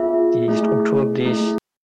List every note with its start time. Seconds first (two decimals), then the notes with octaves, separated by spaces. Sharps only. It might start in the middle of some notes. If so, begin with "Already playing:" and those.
Already playing: B3 F4 G#4 E5
0.48 A3 E4 G#4
1.26 A3 E4 G#4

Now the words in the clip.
die Struktur, die ich